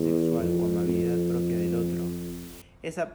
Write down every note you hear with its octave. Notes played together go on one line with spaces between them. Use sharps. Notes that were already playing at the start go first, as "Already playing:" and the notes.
Already playing: E2
F2
F2